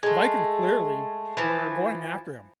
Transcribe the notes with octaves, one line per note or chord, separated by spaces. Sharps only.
G#3 A3
E3 F3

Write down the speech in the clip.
Vikings clearly were going after him.